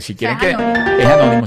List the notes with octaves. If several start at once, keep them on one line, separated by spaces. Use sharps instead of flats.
A#3
A6
G4
D5
A#3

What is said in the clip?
Si quieren que es anónimo. es anónimo.